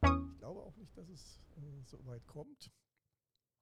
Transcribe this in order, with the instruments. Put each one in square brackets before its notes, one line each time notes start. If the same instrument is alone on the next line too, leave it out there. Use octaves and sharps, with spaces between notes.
[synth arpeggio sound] E2 C#4 C#6 D#6